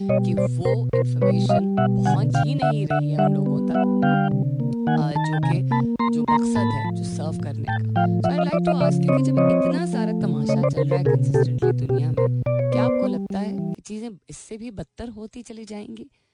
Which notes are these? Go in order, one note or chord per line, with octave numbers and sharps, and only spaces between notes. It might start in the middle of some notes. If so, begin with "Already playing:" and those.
Already playing: G3
B2 C#5 D#5
B2 C5 D5
B2 A#4 C5
B2 A#4 C5
G3 B4 C#5
G3 D#5 F5
B2 E5 F#5
D3 F#5 G#5
D3 F5 G5
D3 E5 F#5
D3 E5 F#5
G3 E5 F#5
B3
G3 E5 F#5
D3 F5 G5
C3
A#3
D#3 F#5 G#5
D#3 A5
A#5
G5 A5
C3 G#5 A#5
A#3 A5 B5
A#3 A#5 C6
A#3 A#5 C6
A2 A5 B5
F3
A2
A2
A2 G5 A5
F3 F5 G5
F3 E5 F#5
D#5 F5
F3 D5 E5
D#5 F5
C#3 D5 E5
C4 C#5 D#5
F3 C#5 D#5
F3
A3
C#3
C#3 C#5 D#5
C5 D5
C#3 A#4 C5
A#4 C5
B2 G#4 A#4
B2 G4 A4
B2 F#4 G#4
B2 G4
B2 A#4 C5
B2 D5
C#5
B3 C5 D5
G3
G3
E3